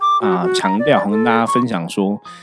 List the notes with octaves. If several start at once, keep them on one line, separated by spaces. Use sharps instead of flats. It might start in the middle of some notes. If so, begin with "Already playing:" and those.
D6
F#4
F#4
A#5
D5
A4
C#6